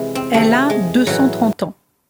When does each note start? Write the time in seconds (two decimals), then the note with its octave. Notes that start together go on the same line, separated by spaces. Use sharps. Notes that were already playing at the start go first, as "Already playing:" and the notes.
Already playing: C3 E3 G#3
0.15 C4
0.34 C3 D#3 A3
0.70 G#3
1.07 A2 E3 F#3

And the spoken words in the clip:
Elle a 230 ans.